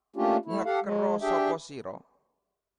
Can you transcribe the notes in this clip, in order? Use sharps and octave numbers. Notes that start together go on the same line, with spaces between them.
A3 A#3 C#4 D4 F4 G4
A3 E4
G4 A4 F5 F#5
G#3
D4 G4 G#4 E5 G5